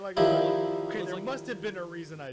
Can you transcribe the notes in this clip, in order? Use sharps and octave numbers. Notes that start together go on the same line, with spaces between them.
D#3 F3 G3 D#4 E4